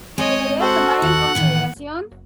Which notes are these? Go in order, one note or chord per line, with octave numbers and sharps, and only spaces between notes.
G#3 C4 C#5 D#5 G#5
F#4 A4 C5 F#5
D#2 F#5
A2 D#3 E3